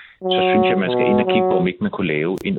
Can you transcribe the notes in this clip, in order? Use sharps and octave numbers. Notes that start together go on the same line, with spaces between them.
F#3
B2
F#3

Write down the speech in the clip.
så synes jeg, man skal ind og kigge på, om ikke man kunne lave en